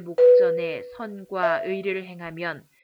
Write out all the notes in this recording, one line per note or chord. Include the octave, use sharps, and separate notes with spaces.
B4
E5